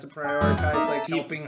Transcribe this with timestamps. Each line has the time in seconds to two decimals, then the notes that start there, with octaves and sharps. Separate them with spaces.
0.24 G#5 D6 G6
0.41 F#2 E3 G#3
0.58 F2 F#5
0.73 A#3 D#4 E5 A#5 D6
0.87 A4